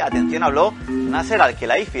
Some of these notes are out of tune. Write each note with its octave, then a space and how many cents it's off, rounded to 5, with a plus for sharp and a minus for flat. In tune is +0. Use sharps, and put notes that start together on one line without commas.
B3 -5 E4 +0
C4 +0 G4 +0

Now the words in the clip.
atención, habló Nasser Al-Khelaifi,